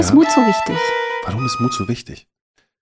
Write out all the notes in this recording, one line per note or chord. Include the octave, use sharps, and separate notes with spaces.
E5 A5
A#4 B4
D#6